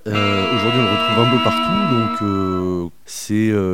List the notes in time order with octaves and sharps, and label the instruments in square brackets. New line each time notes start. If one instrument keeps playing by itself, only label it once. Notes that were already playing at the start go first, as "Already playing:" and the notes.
[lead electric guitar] A#3 [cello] E4 [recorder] E6 [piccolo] F7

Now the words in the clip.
Euh, aujourd'hui, on le retrouve un peu partout. Donc c'est